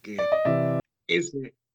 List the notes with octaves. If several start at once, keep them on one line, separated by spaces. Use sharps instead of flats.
D5
D#5
C3 E3 D5 E5